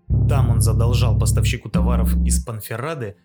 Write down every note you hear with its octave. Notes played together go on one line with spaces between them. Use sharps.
C2 G#2 C3
C2 F3